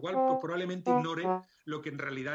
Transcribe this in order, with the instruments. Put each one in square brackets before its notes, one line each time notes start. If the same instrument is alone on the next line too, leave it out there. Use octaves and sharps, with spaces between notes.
[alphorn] C4
B3
F#3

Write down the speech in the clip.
cual pues, probablemente ignore lo que en realidad